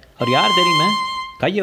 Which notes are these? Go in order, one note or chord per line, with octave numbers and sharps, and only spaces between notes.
C6